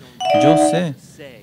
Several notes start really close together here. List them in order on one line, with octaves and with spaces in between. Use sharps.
F#5 E5 D5 D#4